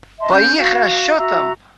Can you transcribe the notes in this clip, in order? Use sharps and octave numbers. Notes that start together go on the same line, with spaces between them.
D#5 E5 A5 C6
C#4 G6
F#4 F5
F#4 E5 A#5 E6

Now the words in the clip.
По их расчетам